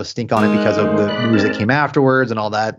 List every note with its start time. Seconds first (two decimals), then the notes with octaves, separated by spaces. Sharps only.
0.37 G#3 A#3 D#4
0.56 F#6
0.77 D#3 A3 C5
1.08 D5 B5 F#6
1.33 C4 A#4 A5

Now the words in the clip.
a stink on it because of the movies that came afterwards and all that.